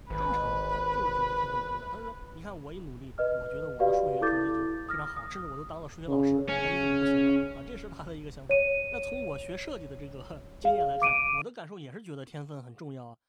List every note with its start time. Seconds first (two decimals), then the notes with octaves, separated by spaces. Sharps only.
0.10 G#1 B4
3.18 B4 D#5 F6
3.80 F#4 G4 B4 D5 F5
4.21 E4 A4 D6 G6 A6
4.89 D#6 F6 A#6
5.17 D#6
6.08 C#3
6.49 C#3 C#4
8.50 C#5 D#7
10.64 G#4 F5
11.02 D6 D7 D#7